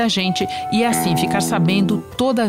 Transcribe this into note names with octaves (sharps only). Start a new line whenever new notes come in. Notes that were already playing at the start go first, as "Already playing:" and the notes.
F#5
E2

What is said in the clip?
a gente e assim ficar sabendo toda